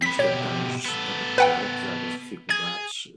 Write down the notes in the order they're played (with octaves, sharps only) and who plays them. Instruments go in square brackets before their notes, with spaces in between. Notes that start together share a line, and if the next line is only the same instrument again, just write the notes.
[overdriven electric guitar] C4 B5 [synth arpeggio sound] B6
[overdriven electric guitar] B2 G4 [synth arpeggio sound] C#5
[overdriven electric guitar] B3 A4
[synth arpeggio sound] B4 F#5 G5
[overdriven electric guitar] G#4 [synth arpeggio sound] G#6